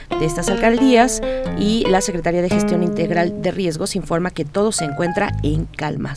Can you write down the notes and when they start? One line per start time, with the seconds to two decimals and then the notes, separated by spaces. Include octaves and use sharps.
0.12 F4
0.48 A#3
0.77 A3
1.23 C4
1.46 F2
1.85 B4
2.51 G#3
4.79 F5
5.07 G#5
5.29 G#1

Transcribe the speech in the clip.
de estas alcaldías y la Secretaría de Gestión Integral de Riesgos informa que todo se encuentra en calma.